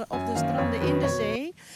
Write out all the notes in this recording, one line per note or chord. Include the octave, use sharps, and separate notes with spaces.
F#2 G#5
D#3 A#3 C#4 F5
F2 C#5
D#3 F#3 B4
B2 C#5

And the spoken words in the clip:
op de stranden in de zee...